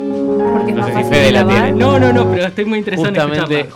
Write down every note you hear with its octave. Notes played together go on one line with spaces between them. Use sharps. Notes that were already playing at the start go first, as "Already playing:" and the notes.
Already playing: G#3 C#4
C#4
G#3
G#5
A#3 A#5
A#2
A#2 G#5
F#3
G#2
G#2
F#3
F#3
G#1 F#5
G#5
G#1 F#5
F#3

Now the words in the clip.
Porque es No más sé si fácil Fede de la tiene. No, no, no, pero estoy muy interesado en Justamente, escucharla.